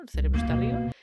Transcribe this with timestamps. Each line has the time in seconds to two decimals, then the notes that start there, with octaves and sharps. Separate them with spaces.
0.14 C2
0.34 D2 A#3
0.50 B2